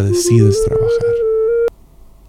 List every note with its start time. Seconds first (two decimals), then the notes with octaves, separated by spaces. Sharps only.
0.09 F4
0.24 F4
0.39 G4
0.55 A4
0.70 A4
0.86 A#4
1.01 A#4
1.17 A#4
1.22 A4
1.48 A#4